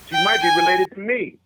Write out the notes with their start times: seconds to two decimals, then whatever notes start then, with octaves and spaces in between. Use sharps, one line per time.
0.13 G5
0.43 G#5